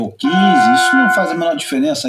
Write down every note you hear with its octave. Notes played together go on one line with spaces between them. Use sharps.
F4 F#5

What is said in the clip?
ou 15, isso não faz a menor diferença